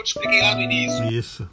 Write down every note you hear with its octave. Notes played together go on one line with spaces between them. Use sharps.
D5
B3 E5
A#2 F#5
B3
B3
D4 E5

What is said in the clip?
eu te expliquei lá no início. Isso.